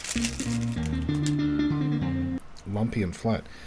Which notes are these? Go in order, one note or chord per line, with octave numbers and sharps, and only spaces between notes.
C2 A#3
C4
A#2 A#3
D#2 A#3
C4
D3 D4
D4
D2 D4
D4
D3
C4
A#3
F2 C4